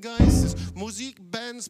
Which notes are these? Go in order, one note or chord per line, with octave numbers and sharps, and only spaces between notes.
F2